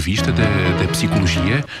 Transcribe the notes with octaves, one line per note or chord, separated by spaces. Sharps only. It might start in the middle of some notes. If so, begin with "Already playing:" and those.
E2 C#4
C#3 E4
E3 B4
G#4
A#4
E3 G#4
E2 D#4
C#3 D#4